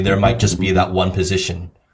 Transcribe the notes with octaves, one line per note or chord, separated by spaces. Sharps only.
G#1 G#2
A#1 A#2
G#1 G#2
F2
F#2
F#2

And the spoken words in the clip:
There might just be that one position